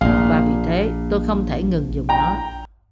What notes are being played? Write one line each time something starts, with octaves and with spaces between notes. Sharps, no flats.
A#1 A#2 F5
G5 A#5